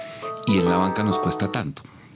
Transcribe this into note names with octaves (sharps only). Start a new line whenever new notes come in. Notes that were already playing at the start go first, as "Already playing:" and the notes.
Already playing: E5
A3 D#5
B4
A4
D#4 G4
A3 F#4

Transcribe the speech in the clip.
Y en la banca nos cuesta tanto.